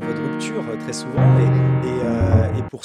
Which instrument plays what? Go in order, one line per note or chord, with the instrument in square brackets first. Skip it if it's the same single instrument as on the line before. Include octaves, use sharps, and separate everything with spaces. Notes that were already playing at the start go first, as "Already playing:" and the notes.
Already playing: [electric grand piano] D#3 F#3 A#3
[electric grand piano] F2 D#3 F#3 [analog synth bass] C3
[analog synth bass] A#2
F#2
A2